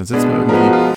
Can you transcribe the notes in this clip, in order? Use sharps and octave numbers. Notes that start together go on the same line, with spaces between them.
B2 G#3 B3 D4 G#4
F3 G#3 B3 A#4
F#4
F4